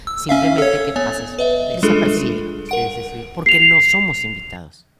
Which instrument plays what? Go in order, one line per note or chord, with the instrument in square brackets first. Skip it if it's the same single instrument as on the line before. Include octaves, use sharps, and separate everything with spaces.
[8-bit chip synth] E6
C#4 E5 F5
A4 C#5
[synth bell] B3 C#5 G#5
B4 D#5 E5
G3 G#3 D4 F4 G#4 A4
A#4 F#5 D7
[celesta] C7 F7